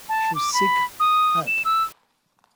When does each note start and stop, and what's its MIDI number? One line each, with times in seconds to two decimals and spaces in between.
0.09 0.34 81
0.35 0.52 86
0.54 0.84 83
1.00 1.40 87
1.47 1.62 100
1.65 1.83 88